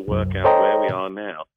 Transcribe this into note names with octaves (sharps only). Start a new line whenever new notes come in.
C2 F#2
A4 C5 C#5 D#5 G5 A#5